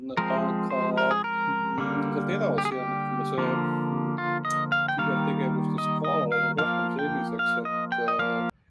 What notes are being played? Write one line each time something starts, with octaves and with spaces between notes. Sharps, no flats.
F3 G#3 C4 A#4
C5
A#4
G#4
A#4
D3 G3 A#3
G4
G#4
G4
D3 F3 A#3
F4
D#5
F5
G5
D#3 G3 A#3 F5
D#5
D#5
F5
F3 A#3 F5
G5
F5
D#5
G5
D#5
F3 A#3 F5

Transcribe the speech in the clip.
aga mm, sealt edasi on, ütleme, see mm, kübertegevuste skaala läinud rohkem selliseks, et äh,